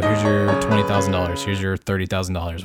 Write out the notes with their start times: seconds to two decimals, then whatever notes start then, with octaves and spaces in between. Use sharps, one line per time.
0.02 D#2 D#3 D#5
0.25 C#5
0.48 F#2 C#3 C#5
0.71 B4
0.94 C#3 B4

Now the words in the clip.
Here's your twenty thousand dollars. Here's your thirty thousand dollars.